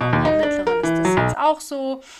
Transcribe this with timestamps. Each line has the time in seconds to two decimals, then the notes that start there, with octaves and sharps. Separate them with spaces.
0.01 B2
0.13 D#2
0.25 D#4
0.43 D4
0.67 A#4
0.83 E3
1.05 F#3
1.17 B1